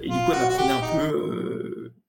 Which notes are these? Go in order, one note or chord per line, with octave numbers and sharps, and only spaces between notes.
F4
F#4
F#4
G4
D#4